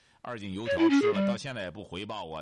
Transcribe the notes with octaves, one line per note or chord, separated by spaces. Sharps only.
C#5
E4
C#4
G#4
G3